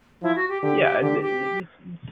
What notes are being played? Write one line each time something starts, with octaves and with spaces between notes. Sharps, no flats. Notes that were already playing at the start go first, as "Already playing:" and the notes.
F3 E4
F#4
G4
D3 G4
G4
D3 G4
G4